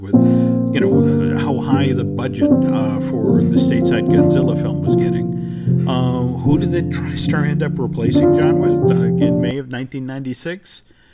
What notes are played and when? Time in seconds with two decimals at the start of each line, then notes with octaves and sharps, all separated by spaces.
0.13 A#1 A#2 F3 C4
0.80 G3
0.92 G1 G2 D3 A#3
1.71 G1 G2 D3
2.41 D4
2.50 G1 G2 F3 C4
3.23 G3
3.28 G1 F2 F3 A#3
3.55 C4
3.81 F4
4.07 G1 F2 D3 F3 F4
4.17 D4
4.26 F4
4.86 C2 A#2 F3 F4
5.66 F1 F2 C3
6.45 F1 F2 D3 F3
7.24 D2 D3 F3
8.02 G1 F2 D3 F3
8.15 D4
8.22 F4
8.43 F4
8.62 F4
8.81 F1 F2 F3 G4
9.21 D4